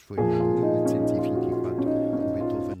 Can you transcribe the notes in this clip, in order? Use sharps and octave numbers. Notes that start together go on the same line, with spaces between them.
A#2 F3 G#4
F4
D#4
C#4
D#4
F4
F#4
F4
C#4
D#4
C#4
D#4
F4